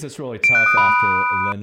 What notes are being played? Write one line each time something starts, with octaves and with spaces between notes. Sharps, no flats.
D7
F#6
D#6
B5